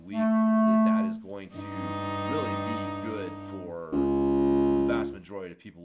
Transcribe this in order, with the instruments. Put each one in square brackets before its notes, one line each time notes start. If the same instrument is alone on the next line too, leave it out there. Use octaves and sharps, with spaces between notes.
[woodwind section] A3
[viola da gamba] G2 D#4
[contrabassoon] C#2